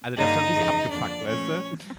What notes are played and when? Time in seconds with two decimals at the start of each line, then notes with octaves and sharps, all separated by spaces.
0.16 G2 D3 G3 A#3 D#4 D#5
0.54 F2 C#3 E3 G#3
0.91 F2 D3 F3 A#3 D4 D5
1.27 A#2 F3 A3 C#4 C#5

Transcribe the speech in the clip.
Also der ist schon richtig abgefuckt, weißt du?